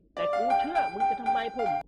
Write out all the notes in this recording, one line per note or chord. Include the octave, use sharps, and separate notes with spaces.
D5
F5
G5
G5
G5
G5
F5
G5